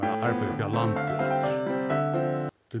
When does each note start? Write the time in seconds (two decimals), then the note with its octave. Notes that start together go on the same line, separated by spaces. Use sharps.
0.03 A2 G5
0.26 F3 B3
0.50 D3
0.73 A3 C4
0.96 D3 F5
1.07 E5
1.19 G3 C4 F5
1.31 G5
1.43 C3 D5
1.66 G3 C4
1.90 D3 E5
2.13 F3 C4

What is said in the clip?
meg arbeid på landet etter. Du